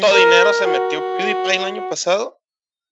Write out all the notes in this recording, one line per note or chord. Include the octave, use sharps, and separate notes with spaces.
A#4
F#4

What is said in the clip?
cuánto dinero se metió PewDiePie el año pasado?